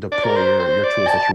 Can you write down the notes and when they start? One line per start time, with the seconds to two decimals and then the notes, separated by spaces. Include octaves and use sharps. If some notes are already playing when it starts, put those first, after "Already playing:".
0.12 D5
0.24 A#4
0.36 C5
0.59 C5
0.84 D5
1.07 A5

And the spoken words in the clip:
deploy your your tools that you